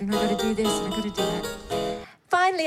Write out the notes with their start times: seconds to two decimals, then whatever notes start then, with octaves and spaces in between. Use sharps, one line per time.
0.12 E3 A#3 C#4 G#4 B4
0.39 G4 A#4
0.65 D#3 G#3 C#4 E4 G#4
0.92 E4
1.18 D#3 G#3 C#4 D#4 G4
1.44 A#4 C#5
1.70 C#3 E3 G#3